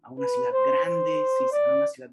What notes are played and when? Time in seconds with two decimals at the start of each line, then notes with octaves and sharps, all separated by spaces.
0.18 B4
0.52 C5
0.85 C5
1.52 D5